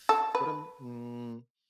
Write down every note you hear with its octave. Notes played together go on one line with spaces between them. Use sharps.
A4
B4